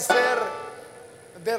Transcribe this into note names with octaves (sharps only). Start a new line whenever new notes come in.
D4 G#4 A4 D5 F#5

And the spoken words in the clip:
ser de